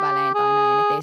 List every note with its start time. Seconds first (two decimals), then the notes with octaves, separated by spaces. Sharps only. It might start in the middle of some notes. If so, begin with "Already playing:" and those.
Already playing: G4
0.35 G#4